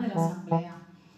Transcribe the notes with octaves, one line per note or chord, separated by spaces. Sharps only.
E3
E3